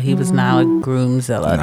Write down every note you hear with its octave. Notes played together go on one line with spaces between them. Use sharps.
F#3
F#3
E4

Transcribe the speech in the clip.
he was not a groomzilla